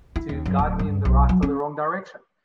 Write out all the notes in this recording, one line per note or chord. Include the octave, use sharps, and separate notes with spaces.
E4
D#2
F#2
D1
G2
B1
F#3
C#4